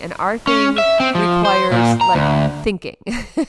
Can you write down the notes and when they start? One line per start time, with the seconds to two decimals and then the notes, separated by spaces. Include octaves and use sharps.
0.47 C#4
0.78 E5
1.00 C4
1.15 F3
1.45 C5
1.72 A#2
2.01 A#5
2.15 D2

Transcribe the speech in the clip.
And our thing requires like thinking